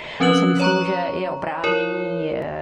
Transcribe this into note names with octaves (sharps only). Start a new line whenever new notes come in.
F3 C4 C#4 B4 F#6 F#7
C#5 A#5 C#6
E4 A#4 C#5